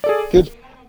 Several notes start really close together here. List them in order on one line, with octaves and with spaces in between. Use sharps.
D5 A4 G#4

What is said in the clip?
Тэр